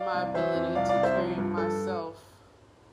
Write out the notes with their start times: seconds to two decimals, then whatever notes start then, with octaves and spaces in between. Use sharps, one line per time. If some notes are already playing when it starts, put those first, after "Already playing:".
Already playing: D5 F5
0.14 C2
0.34 E3 C5 E5
0.54 F2
0.75 C2 D5 F5
0.89 D5 F5
0.96 C2
1.03 C5 E5
1.17 F3
1.38 G2
1.57 A4